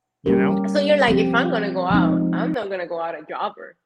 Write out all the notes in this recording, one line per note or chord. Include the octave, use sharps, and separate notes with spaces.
G3 A#3 C#4 G4 A#4
F3 C4 G4
F3 G#3 C4 D#4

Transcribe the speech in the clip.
you know. So you're like, if I'm gonna go out, I'm not gonna go out a jobber.